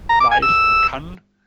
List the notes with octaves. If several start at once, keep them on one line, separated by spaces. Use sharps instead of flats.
A#5
D6
G#5
E6